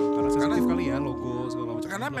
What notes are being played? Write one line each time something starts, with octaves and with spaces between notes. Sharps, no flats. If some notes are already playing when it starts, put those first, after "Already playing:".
Already playing: D4 G#4
F4
B3
C4
C#4
D4
D#4